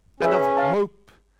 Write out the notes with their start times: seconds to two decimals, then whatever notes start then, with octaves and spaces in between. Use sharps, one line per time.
0.20 C#4 G#4 B4 E5
0.57 F5 A5